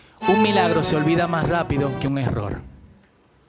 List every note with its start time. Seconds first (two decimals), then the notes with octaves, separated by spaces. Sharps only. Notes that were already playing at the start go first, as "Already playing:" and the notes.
0.23 A2 E3 A3 A4
0.53 A3 A4
0.83 F#3 F#4
1.42 A2 E3 F#3 F#4
1.72 G3 G4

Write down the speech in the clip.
un milagro se olvida más rápido que un error.